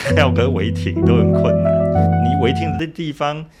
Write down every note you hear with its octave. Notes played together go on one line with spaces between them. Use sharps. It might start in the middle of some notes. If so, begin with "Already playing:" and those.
C#5
F#2 E3 B3 B4
E4
F#2 E3 G#3 B3 F#4
D5
E5
D5
E5
D5
F#2 E3 A3 F#5
F#5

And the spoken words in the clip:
要个违停都很困难。你违停的地方，